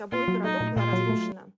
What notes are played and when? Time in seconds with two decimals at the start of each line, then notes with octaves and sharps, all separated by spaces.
0.11 A#2 F4
0.28 F#3
0.44 A3 D#4
0.60 A#2
0.76 A#2 F4
0.93 F#3
1.10 A3